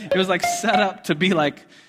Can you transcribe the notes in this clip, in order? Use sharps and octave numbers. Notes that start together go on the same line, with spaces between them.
C#5
F5
F#5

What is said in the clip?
It was like set up to be like